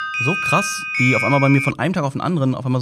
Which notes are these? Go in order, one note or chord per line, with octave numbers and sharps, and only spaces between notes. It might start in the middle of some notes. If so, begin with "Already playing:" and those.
Already playing: D#6 G6
D#7
D#7
C#7
D7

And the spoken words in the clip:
so krass, die auf einmal bei mir von einem Tag auf den anderen auf einmal